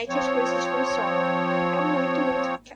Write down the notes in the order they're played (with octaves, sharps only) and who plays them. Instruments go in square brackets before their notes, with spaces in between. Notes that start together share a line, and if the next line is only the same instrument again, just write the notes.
[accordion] F3 C4 C#5